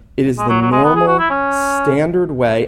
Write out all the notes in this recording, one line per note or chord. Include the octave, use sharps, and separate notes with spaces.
G#3
F#3
F#3
G#3
B3
G#4
F#4
E4
C#4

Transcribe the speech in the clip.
it is the normal, standard way.